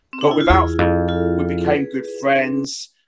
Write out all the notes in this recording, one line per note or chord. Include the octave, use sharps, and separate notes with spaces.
C4
D4
E4
F4
E2 E4 G#4
F2
F4 A4
G#4 B4
D4
C4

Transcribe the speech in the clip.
but without we became good friends.